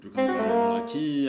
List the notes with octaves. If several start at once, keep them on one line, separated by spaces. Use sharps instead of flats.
C4
F#4
A3
A#3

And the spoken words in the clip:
du kan vara en monarki